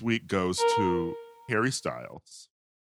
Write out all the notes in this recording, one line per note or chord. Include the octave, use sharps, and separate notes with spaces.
A#4